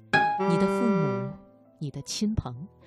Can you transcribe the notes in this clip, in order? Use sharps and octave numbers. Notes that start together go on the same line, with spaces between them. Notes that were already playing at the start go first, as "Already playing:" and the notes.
G#5
G3